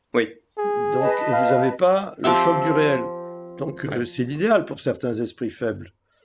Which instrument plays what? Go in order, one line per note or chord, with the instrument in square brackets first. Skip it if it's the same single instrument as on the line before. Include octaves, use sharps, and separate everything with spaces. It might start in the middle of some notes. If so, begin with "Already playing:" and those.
[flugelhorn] G#4
[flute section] B4 D#5 A5
[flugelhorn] F5
[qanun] F3 C4 G4 E5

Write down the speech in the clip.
Oui. Donc, et vous n'avez pas le choc du réel. Donc, euh, c'est l'idéal pour certains esprits faibles.